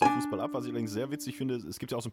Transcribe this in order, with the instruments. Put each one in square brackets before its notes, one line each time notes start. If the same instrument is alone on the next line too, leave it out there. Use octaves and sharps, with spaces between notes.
[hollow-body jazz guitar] D4 G#5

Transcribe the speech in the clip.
noch Fußball ab, was ich allerdings sehr witzig finde, es gibt ja auch so ein